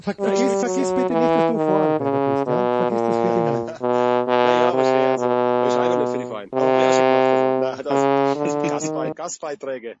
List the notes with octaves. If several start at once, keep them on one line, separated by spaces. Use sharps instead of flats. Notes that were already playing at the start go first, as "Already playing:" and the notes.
G3
F#3
E3
D#3
C#3
B2
A#2
B2
B2
C3
B2
C3
C#3
D3
D#3